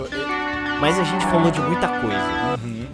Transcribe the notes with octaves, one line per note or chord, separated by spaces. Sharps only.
D4
F#4
F#4
D4
G3
F#3
E3
F#3
B3
D4
D4
E4
E4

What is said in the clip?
Isso, e- Mas a gente falou de muita coisa. Uhum.